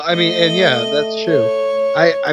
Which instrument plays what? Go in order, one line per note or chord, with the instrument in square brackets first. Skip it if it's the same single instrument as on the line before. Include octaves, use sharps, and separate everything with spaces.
[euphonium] A3 [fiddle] D#5
[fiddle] C#5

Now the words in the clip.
I mean, and yeah, that's true. I, I